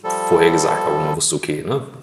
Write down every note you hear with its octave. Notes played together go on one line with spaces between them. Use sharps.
F3 G3 A4